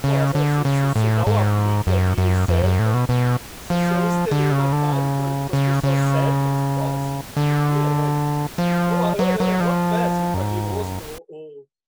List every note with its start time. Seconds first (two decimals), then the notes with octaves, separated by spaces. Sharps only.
0.04 C#3
0.35 D3
0.65 C#3
0.96 A2
1.27 G#2
1.87 F#2
2.18 F#2
2.48 F2
2.64 F#2
2.79 A2
2.94 B2
3.09 B2
3.70 F3
4.31 D3
4.51 C#3
4.72 D3
4.92 C#3
5.53 C#3
5.84 C#3
7.37 D3
8.58 F3
9.19 F#3
9.40 F#3
9.60 F3
10.34 F#2
10.41 G#2
10.71 F#2